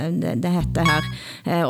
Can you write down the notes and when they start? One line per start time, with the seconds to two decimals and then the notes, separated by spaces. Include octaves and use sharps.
0.60 B1
0.85 C#6 G#6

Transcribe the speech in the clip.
det, det heter her. Uh,